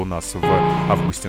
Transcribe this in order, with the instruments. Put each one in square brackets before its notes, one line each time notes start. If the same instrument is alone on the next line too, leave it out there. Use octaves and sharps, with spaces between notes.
[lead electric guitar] D3 F3 [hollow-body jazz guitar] G#4